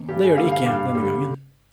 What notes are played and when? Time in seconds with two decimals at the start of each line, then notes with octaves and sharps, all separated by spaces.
0.09 G2 G4
0.23 G#4
0.37 D3 G3 F5
0.52 F5
0.66 G2
0.95 D3 G3